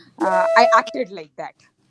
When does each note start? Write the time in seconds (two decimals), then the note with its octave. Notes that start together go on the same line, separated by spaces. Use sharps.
0.20 E4
0.25 D5
0.31 E5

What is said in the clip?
uh, I acted like that.